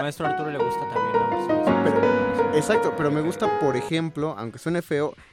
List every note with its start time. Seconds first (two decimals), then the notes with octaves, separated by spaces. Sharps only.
0.24 F#4 F#5
0.59 A#4 A#5
0.96 B4 B5
1.14 A#4 A#5
1.32 F4 F5
1.49 D#4 D#5
1.67 G#2 F#3 A#3 C#4 C#5
1.96 A#4
2.03 B3 B4
2.39 A#4
2.74 A#4
3.45 G#4